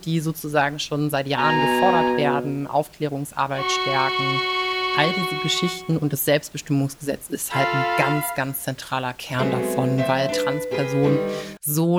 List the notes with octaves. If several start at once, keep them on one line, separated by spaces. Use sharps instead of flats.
B2 G#5 A#5
F#4 C#6
F4 A4 F5 B5
F#3 G#3 A3 B3 C4 F#4
F3 A3 C4 C5 E5
D4 B4
C4 G4 G#4 A#4 B4
D3 D#3 G3 D#4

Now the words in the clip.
die sozusagen schon seit Jahren gefordert werden, Aufklärungsarbeit stärken, all diese Geschichten und das Selbstbestimmungsgesetz ist halt ein ganz, ganz zentraler Kern davon, weil Transpersonen so